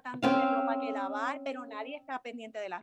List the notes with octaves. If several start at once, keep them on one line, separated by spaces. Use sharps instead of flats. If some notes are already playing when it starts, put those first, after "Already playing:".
C4 C#4 F5